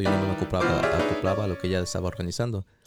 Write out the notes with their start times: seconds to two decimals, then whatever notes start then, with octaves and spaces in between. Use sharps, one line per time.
0.05 D#3 G3 E4 G4 B4 D5
0.60 B2 E3 F4 C5 D6
0.83 F4 G4 G#4 C#5 D5 E5
0.99 D4 D#4 G#4 B4 C#5 E5
1.25 C#4 C#5 D5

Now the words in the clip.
Yo no me acoplaba, acoplaba a lo que ella estaba organizando.